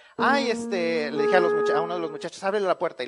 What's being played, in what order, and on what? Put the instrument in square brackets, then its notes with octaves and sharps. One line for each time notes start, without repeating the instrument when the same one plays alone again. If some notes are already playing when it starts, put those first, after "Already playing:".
[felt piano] A#3
[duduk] G#4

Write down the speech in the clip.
ay, este, le dije a, los a uno de los muchachos, abre la puerta, y